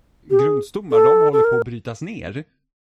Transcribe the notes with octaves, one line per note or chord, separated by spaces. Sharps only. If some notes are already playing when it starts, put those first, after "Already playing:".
G4
G#4
A4
A4
A#4